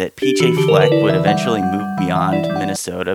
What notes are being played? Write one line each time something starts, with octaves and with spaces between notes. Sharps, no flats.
D4 G4
E3 F#4
D3 G4
A#4
D3
B4
E4 D5
E3 E5
G3 F#5
G3
G3
G3
E3 F#5
E3 E5
E4 D5
D5
G3
F#5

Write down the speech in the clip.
that PJ Fleck would eventually move beyond Minnesota,